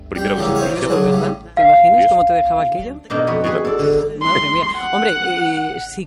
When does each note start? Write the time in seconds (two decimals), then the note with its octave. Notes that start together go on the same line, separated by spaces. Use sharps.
0.15 G3 G5
0.36 E2 A2 C#3 G3 G#3 A#3
0.55 D#4 C5 C#5 E5 F5
0.72 A#2 E3
0.87 C#3 F#3 D4 G#4
1.10 A2 C#3 G3
1.57 F5
3.10 B2 A#3 D4 D#4
3.27 F2 B3 F#4 B4
3.44 F#4 G#4 B4 G#5
3.65 A4 D5
3.79 D3
4.22 C6
4.77 F#5